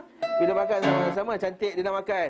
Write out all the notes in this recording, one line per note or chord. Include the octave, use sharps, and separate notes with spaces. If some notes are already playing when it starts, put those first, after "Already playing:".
E5
D3 F3 F#3 A3 C#4 D4